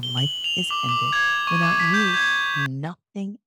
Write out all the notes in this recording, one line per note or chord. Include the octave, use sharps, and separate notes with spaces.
G7
F#7
F7
D6
D6
G#6
C#6
D6
B6
G6
G#6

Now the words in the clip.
life is ended. Without you, nothing